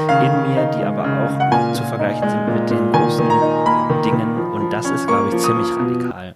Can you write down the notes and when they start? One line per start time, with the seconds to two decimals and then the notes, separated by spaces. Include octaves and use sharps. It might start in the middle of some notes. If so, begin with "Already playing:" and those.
Already playing: D#3
0.09 C#3 F5
0.33 C#3
0.57 D#4
0.80 G#3
1.04 C#3
1.28 C#3
1.40 F#5
1.52 A#2 G#5
1.75 A#2
1.99 D#4
2.22 G#3
2.47 A#2
2.71 A#2
2.94 D#3 G#5
3.19 D#3
3.30 A#5
3.42 D#4
3.66 A#3 B5
3.90 D#3
4.12 D#3
4.37 F3
4.60 F3
4.85 C#4
5.08 A#3 C#6
5.32 F3
5.44 D#6
5.56 F3
5.79 B2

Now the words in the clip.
in mir, die aber auch äh, zu vergleichen sind mit den großen Dingen. Und das ist, glaube ich, ziemlich radikal.